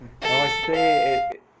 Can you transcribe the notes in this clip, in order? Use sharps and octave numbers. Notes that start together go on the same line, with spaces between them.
A4
F5